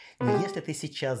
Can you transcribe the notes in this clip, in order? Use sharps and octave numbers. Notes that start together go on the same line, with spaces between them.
B3
G#3
G4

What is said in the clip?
Но если ты сейчас